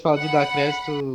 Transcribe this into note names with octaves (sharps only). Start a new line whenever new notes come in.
F#5 B5